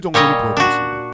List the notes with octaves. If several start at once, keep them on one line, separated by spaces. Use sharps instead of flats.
A#2 G3 C#5 D#5
D4 F#4